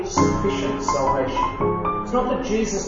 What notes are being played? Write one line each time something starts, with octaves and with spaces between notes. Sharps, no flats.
F#2 D#3 G#3 C6
C6
B5
B5
C6
G#2 F3 G#3 C#6
D6